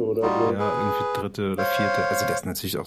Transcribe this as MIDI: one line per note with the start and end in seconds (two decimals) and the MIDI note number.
0.22 0.50 55
0.22 0.50 63
0.22 0.50 65
0.22 0.50 66
0.59 1.20 68
0.59 1.20 71
1.58 2.38 72
1.58 2.38 73
1.58 2.38 77